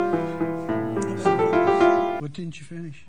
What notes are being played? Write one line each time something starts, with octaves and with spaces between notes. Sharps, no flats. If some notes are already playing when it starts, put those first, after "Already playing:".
Already playing: G3 F4
E3
E3
A2
G3
F3 G4
A4
E4 F4
G4
E4 F4